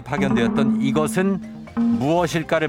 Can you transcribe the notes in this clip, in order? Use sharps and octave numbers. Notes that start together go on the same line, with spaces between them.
G3
A3
A#3
G#3
A3
A#3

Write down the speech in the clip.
파견되었던 이것은 무엇일까를